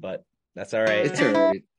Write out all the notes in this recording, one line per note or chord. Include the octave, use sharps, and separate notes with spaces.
F#3
D4
E4